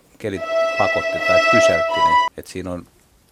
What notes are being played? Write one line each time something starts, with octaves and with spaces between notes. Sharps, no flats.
E5
E5
B5